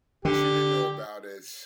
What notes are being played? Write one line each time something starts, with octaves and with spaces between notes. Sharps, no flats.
D3 G4